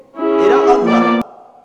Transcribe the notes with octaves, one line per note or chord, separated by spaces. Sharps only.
C#4 E4 G#4
F3 A#3 B3 D5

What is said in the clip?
era allah